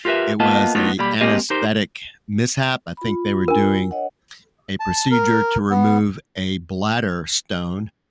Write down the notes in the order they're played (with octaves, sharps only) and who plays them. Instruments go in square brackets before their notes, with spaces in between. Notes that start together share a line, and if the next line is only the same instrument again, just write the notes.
[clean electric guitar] F4 G4 A#4 B4 E5
A#3 B3 F4 A#4 D#5 A5
A3 B3 D4 D#4 F4 F#4
B1 G3 A#3 G4 B5
G#3 A#3 C4 G4 D#5
D#4 G4 A#4 C5
[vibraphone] F4 B5
[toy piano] D4 A#4
[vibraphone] C#5 D#5 F#5
[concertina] A5
A#4
B3